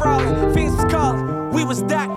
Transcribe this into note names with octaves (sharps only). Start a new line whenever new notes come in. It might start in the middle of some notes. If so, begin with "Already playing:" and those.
C3 A4
D#3
G4
E2
E2 A4
C3
D#3
B2
G3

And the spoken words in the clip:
rolling, things was calling. We was that